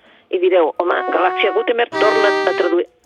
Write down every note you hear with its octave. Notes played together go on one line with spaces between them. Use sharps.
F#4
D#4 G4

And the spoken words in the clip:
I direu, home, Galàxia Gutenberg torna a, traduir,